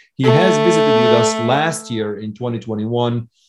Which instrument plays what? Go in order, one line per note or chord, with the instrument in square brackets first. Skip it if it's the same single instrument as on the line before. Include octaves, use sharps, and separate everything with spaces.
[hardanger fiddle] A3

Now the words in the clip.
He has visited with us last year in 2021.